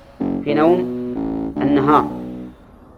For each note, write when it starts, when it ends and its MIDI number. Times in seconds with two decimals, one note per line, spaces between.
0.20 0.38 30
0.48 0.63 45
0.66 1.10 47
1.15 1.48 33
1.55 2.07 38
2.09 2.47 35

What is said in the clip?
في نوم النهار.